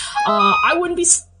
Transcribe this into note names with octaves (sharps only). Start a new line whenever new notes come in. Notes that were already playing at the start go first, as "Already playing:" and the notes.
G#5
E5
D#6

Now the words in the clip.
Uh, I wouldn't be